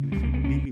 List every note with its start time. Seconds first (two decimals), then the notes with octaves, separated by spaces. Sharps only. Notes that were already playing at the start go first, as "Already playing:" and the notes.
Already playing: C#3
0.12 C#2 G3
0.23 A#3
0.34 B3
0.44 C#4